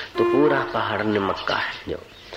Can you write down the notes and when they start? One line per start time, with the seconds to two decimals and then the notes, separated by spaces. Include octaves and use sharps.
0.15 F4